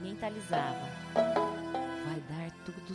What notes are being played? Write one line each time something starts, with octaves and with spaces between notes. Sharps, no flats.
B3 F4
A#3 E4 E5
E4 G#4
C4